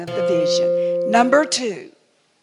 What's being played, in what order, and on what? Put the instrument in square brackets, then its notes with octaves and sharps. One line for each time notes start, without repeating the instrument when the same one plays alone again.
[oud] F3